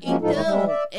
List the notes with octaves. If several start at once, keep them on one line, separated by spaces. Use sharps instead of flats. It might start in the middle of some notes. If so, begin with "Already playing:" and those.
F3 F#3 G#3 A#3 C#4
A2 F3 G#3 D#4 F4 A4
D#2 D#3 G#3 E4 C#5
G3 G#3 E5
D5 E5